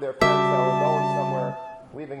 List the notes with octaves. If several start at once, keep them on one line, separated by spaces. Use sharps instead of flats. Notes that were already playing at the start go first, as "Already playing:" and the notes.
C#3 G3 F#4 E5 A5 D6 B6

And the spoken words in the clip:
their friends that were going somewhere, leaving